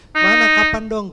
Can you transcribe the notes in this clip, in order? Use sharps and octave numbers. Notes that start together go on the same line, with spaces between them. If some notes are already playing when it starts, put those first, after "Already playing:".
D#4